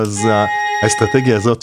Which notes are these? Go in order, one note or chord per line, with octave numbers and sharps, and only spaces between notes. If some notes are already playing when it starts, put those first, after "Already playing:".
G#4 A#6